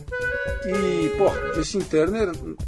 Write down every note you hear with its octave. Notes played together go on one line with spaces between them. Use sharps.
B4
C#5
G#4
C#5
B4
G#4